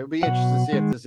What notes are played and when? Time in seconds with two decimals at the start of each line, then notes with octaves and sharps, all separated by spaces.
0.23 B2 F#3 F#5
0.73 D#3 G#3